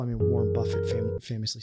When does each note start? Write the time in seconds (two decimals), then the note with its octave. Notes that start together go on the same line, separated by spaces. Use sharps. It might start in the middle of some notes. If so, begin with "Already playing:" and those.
0.20 F#2 E3 G#4
0.38 A#4
0.56 A#4
0.73 A#4
0.91 B4